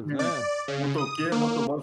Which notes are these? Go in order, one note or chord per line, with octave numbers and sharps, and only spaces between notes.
D5
C#3
D#6
A#3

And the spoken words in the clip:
os né? Motoqueiro, motoboy